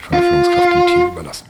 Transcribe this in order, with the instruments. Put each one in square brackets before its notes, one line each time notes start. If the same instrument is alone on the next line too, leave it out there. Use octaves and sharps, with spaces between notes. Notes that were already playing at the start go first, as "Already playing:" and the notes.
[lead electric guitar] F4